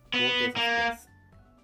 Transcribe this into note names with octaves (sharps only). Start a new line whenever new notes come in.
B3
A#3